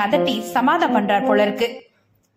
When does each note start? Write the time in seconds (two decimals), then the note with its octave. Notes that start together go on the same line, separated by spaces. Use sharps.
0.12 F3
0.85 B3
1.21 C4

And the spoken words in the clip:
அதட்டி சமாதம் பண்றார் போல இருக்கு.